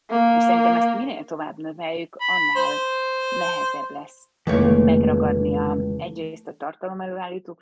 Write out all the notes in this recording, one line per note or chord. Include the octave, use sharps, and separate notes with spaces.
A#3
B5
C5
F1 C#2 D#3 E3 A3 A#3 C#5